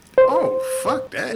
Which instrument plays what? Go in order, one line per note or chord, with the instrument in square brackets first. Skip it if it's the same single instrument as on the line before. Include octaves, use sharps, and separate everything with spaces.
[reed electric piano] C5